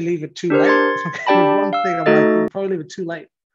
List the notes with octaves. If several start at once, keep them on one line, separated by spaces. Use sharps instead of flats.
D4 G4 A#4 C5
C6 G#6 A6 C#7
D4 G4 D5 G5 A5 B5
F5 E6
A3 D#4 F#4 A4 D#5 A6